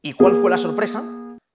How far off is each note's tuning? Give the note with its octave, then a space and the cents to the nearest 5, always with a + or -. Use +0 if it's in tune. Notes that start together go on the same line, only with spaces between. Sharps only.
A#3 +35 G#4 -25